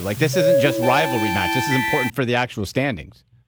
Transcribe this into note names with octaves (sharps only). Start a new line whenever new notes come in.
C3
C#5
E4
G5 A5
B6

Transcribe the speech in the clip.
Like, this isn't just rivalry match. This is important for the actual standings.